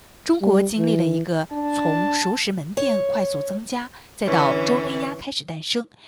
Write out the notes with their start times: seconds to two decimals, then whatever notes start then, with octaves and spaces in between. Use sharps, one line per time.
0.42 G3
0.78 E3
1.52 D4 A5
2.77 C#5
4.26 D3 E3 C#4 C#5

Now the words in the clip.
中国经历了一个从熟食门店快速增加，再到周黑鸭开始诞生，